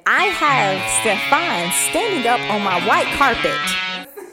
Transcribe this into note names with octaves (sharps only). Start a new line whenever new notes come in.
A3
D3
A2
C#3
C#3
B2
C#3
D3
F#3